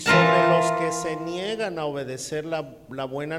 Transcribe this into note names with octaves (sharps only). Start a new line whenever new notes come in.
E3 F4 A#4 A5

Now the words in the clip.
sobre los que se niegan a obedecer la, buena